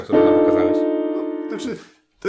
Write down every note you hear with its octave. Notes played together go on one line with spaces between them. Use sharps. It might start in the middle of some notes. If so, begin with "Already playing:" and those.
D4 D#4 F4 A4